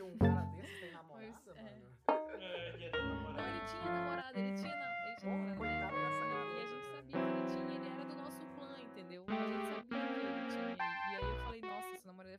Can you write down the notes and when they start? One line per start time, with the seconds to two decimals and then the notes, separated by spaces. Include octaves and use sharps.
0.21 F#2 C#3 A#3 A5
2.09 D#4
2.58 A#1
2.93 D2 G#2 C#4 A#4
3.38 G1 A3
3.82 F3 F4
4.34 G3
4.66 F5
5.22 G3
5.58 D#2 F5
5.93 D#3 C#5
6.31 G#4
7.13 E3 F#3 C4 E4
9.28 G#3 A3 G4
9.91 A#3 C4 C#4
10.79 G5 A5 C6
11.18 B1 B4
11.63 F#4